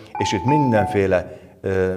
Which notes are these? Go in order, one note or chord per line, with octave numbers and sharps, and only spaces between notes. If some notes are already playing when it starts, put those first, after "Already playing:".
G#5
A5
A5
F#5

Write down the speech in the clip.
és itt mindenféle